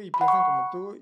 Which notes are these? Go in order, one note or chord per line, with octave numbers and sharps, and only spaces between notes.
B5
F#5
C#6